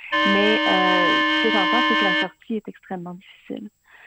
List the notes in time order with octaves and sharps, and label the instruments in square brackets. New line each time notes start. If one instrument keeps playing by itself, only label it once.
[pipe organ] D#4 D5 C6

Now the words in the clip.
mais euh, ce que j'entends c'est que la sortie est extrêmement difficile.